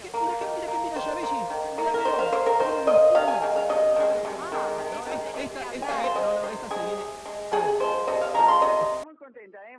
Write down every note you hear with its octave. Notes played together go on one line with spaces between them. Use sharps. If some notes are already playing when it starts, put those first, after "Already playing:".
A#3
D#3
A#3
D#3 C5
A#3
D#3
A#3
A#4
D#3 C5
F5
A#3 C5
A#4
D#3 C5
A#3 D#5
C3 F5
G#5
D#3 G#3
F5
C3 D#5
D#3 G#3
C3
D#3 G#3
C3
D#3 G#3
C3
G#3
G#5
C3 F5
C5
G#3 D#5
C3 C5
G#3 G#4
C3
G#3
C3 G#4
F3 G#3 C5
C3 D#5
F5
F3 G#3 A#5
C6
C3 D#5